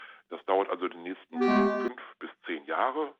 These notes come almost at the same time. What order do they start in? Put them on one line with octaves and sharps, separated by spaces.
B3 F#4 G4 A3 G#3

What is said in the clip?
Das dauert also die nächsten fünf bis zehn Jahre.